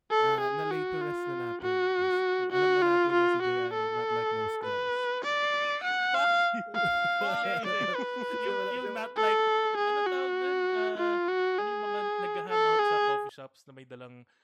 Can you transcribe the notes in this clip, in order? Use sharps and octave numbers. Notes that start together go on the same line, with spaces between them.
A4
G#4
F#4
F4
F#4
F#4
F4
F4
F#4
A4
B4
D5
F#5
F5
F5
D5
B4
A4
G#4
F#4
F4
F#4
G#4
A4
G#4